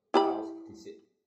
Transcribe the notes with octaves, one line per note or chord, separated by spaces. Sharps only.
E4 G4 B5